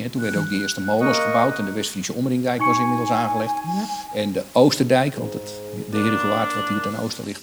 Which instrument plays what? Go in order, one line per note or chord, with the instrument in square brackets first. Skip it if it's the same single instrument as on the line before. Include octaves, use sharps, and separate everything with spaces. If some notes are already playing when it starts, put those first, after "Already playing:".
[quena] F#6
[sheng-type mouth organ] A#3 D#5 C#6
[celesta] D#4 C#6 C#7 [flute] G#5
[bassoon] G#2
[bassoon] A#3 [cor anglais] D4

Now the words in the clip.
Hè. Toen werden ook de eerste molens gebouwd. En de Westfriese Omringdijk was inmiddels aangelegd. Ja. En de Oosterdijk, want het, de Herengewaard wat hier ten oosten ligt...